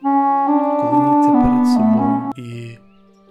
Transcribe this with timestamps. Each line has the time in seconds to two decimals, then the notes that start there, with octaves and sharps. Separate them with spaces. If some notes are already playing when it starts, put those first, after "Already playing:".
0.04 C#4
0.48 D4
0.92 D4
1.34 B3
1.77 A3
1.99 C#4